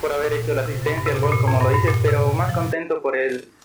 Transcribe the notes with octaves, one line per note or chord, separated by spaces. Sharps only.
A#2
C3
G2
G2
C3
A#2
G2
A#2
F2
G2
G2
A#2
C3
F3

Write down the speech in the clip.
Por haber hecho la asistencia, el gol como lo dices, pero más contento por el